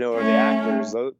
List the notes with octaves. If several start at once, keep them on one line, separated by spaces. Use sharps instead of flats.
A3 C#4